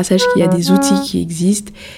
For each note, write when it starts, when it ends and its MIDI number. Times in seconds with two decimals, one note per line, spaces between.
0.18 0.33 71
0.39 0.54 54
0.60 1.02 61